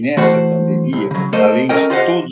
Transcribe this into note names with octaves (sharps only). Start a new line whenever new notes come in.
E3 A3 F#4 C5 F#5
C2
C#3 F#3
A3 A#3 A4 C5 D#5
C#4 A4 A#4 D#5 G5
F4 G4 C5 D#5 F5 F#5